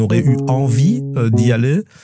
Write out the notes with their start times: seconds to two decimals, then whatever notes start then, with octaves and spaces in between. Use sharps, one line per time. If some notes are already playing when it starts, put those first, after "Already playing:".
0.10 F3
0.18 D3
0.27 C#3
1.33 B2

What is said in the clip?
aurait eu envie d'y aller,